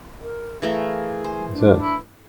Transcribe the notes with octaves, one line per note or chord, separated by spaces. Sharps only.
A#4
E3 A3 G#4 A#4 F5
C5 G#5
D4
E4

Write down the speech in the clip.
Pero